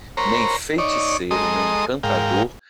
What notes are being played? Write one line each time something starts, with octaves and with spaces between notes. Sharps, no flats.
A#4 C5 C#5 A#5 B5
D#4 C#5 D5
G#3 A4 D#5 A#5 C6 D#6
G#2 A#4 F5 G5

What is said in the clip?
nem feiticeiro, nem encantador,